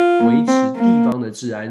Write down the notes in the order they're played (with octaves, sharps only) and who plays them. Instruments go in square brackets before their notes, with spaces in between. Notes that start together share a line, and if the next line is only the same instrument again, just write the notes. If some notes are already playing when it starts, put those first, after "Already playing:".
Already playing: [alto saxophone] F4
[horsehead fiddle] A#3
C4
A#3